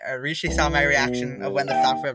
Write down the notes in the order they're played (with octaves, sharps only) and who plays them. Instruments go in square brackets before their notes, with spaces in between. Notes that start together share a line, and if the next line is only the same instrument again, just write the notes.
[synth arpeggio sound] C2 [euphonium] E3
[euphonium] B2
G2
[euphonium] D#2 [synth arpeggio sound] E5 G5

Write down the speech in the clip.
uh, Rishi saw my reaction of when the software